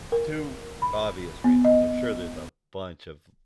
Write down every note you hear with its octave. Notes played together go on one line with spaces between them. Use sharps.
A#4
B5
B3
D#5